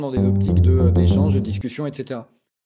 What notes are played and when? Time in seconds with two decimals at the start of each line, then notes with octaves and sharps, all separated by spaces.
0.17 G2
0.49 F2
0.80 F2
0.96 F2
1.11 G2